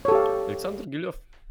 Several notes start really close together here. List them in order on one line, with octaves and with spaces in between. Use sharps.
C#5 A4 G4 F5